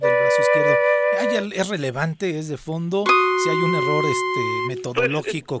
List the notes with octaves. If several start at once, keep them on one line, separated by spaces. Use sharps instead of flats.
B4 D5
F#4 C6 C#6 D#6